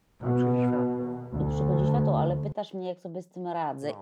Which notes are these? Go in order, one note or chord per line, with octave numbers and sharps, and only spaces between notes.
B2
D2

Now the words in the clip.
Ale przychodzi światło. i przychodzi światło, ale pytasz mnie, jak sobie z tym radzę No.